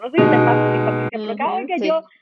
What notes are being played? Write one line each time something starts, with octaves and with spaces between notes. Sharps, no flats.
B2 G#3 D#4